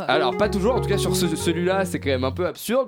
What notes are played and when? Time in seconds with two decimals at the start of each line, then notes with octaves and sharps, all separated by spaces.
0.13 F#3 F#4
0.32 G#4
0.44 C#2 F#4
0.70 A#4
0.76 C#3 G#4
0.92 F#4
1.08 F#3 G#4
1.24 G#4
1.40 F#2 A#4
1.72 F3
2.04 F#2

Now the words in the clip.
Alors pas toujours, en tout cas sur ce- celui-là c'est quand même un peu absurde